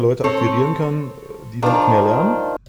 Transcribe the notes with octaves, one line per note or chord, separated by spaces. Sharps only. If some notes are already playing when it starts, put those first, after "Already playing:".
C4 A4 C#5
D#3 F3 D4 F4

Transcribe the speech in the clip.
Leute akquirieren kann, äh, die dann auch mehr lernen.